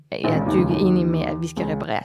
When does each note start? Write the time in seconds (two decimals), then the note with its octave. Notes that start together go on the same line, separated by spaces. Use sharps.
0.24 A#1 A#2
0.35 C#2 C#3
0.46 D#2 D#3
0.57 C#2 C#3
0.69 D#2 D#3
1.57 C#2 C#3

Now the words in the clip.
jeg er dykket ind i med, at vi skal reparere